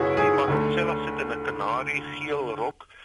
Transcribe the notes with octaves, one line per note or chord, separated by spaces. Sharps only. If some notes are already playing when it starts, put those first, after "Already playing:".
Already playing: F#1 F#2 B3 E4 F#4 G#4 C#5
G#4
D2 D3 A3